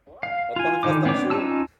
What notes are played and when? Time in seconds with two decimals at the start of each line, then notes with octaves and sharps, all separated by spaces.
0.23 F5
0.56 F4 G#5
0.83 D3 D#3 D#4 D6
1.05 B3 C4 D4 C#5 D6
1.30 C#4 D#4 F4 A5 E6